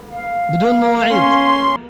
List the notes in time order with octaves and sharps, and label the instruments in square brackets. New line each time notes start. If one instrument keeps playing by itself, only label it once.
[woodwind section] F5
[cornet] C#4 [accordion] C6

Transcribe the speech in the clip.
بدون مواعيد